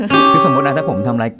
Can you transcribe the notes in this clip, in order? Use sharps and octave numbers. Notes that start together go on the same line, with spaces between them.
C#4 G4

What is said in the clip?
คือสมมตินะถ้าผมทำอะไร